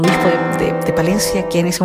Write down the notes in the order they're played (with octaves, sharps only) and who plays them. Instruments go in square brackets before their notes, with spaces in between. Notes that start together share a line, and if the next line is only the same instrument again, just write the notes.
[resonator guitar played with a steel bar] E2 C4 [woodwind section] G2 E3 D#4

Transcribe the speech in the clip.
obispo de, de, de, Palencia, que en ese